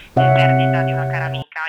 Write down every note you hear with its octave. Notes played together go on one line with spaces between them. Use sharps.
C3 C#5 E5 F#5